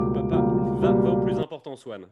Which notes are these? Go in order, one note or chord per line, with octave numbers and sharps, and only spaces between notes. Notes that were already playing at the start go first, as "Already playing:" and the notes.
Already playing: C#2 B2 G3 A#3 D6
C#2 B2 G3 A#3
C#2 B2 G3 A#3